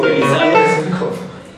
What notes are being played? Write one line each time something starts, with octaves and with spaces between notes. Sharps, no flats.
A#4
C#3
E4
A4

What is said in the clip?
No civilizado. 10, 5.